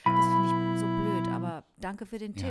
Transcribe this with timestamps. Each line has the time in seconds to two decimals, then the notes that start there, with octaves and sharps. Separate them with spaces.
0.06 B1 E4 B5